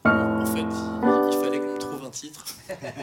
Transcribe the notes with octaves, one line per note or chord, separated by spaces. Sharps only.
F1 A2 D#5 C#6 F6 C#7
B3 D4 G4